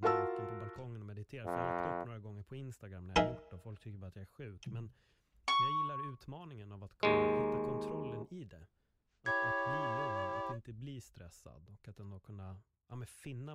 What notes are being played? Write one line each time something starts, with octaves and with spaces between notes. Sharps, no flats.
F4 F#4 A#4 A5 E6
F2
D#4 G#4 A#4 E5
C#6
D#2 G#3
E4 G4 C#5 G#6